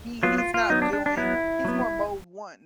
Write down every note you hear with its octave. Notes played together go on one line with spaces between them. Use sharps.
F#3 B3 F4
F4
F4
F#3 B3 D#4
D4
D4
D4
F#3 B3 E4
F#3 B3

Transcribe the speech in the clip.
He he's not doing. He's more mode one.